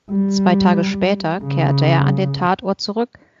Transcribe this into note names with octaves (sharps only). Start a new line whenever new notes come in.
G3
C#3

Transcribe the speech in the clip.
Zwei Tage später kehrte er an den Tatort zurück,